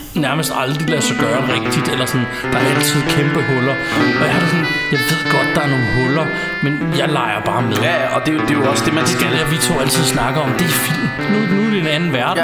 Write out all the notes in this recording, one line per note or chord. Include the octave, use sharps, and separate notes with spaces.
B3
C4 A4
B3 B4
A3
B3
D3
B2
A2
B2
B2 E4
C3 F4
B2
C3
D3
E3 F4
F4
A2
B2 G4
C3
D3 A4
B4
A4
D3 A4
E3
D3
E3
D3 G4
D3
E3
F3
G3 F4
E3 E4
F3
E3
F3
C3
B2 C4
A2 B3
B2
A2
B2
A2 C4
B2
D4
B2
C3
C3 C4
A2
B2 B3
C3
B3
D3 C4
C3
D3
D3
C4
C3